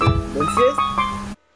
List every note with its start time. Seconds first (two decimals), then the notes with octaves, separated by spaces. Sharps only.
0.01 E4 G#4 B4 D6 E6
0.40 D#6
0.48 E6
0.57 C#6 D#6
0.78 C#6 D#6
0.98 C6 D6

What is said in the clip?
Bonne sieste